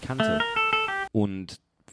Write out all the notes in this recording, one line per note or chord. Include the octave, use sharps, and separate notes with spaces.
A3
A#4
A4
A4
G4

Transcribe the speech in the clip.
kannte. Und